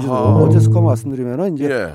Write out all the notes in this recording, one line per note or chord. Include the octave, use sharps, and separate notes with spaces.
G#2
D#3
A2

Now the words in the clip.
기준으로 어제 스코어 말씀드리면은 이제 예.